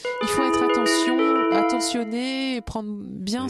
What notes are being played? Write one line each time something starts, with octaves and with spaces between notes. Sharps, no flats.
B4
G#4
E4
G#4
B4
E4
E4
A4
E4
F5